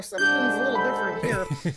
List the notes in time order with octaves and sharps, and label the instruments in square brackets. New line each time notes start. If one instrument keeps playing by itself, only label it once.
[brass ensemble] C2 G#2 [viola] D4 [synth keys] G6
[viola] A4 [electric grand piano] B5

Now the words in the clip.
something's a little different here.